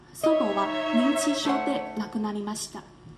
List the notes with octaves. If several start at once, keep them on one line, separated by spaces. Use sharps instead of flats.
D#4 C#5 D#5 E5
A3 C5 F#5